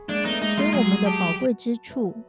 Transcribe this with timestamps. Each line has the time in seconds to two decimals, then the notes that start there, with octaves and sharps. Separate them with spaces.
0.08 G#3 A#3 D4
0.25 A3 B3 D#4
0.41 G#3 A#3 D#4
0.57 G#3 A#3 F4
0.73 F#3 G#3 G#4
1.06 G4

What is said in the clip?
所以，我们的宝贵之处，